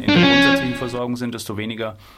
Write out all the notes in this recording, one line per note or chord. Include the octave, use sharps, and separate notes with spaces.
D4
F3
C#4